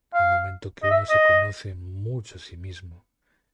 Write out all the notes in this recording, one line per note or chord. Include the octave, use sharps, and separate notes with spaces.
F5
D#5
E5
D#5